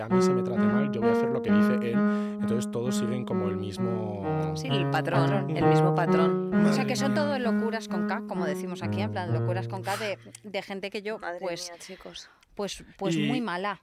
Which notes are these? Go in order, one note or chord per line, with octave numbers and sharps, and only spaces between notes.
F#3
G#3
A#3
G#3
G#3
G#3
G#3
F#3
F#3
D#3
C#3
C#3
D#3
F#3
G#3
G#3
G#3
G#3
F#3
G#2
A#2